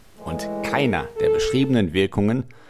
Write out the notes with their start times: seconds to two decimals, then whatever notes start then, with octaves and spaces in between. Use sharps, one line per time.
0.16 A2 E3 G#3
0.66 A#4
1.15 A4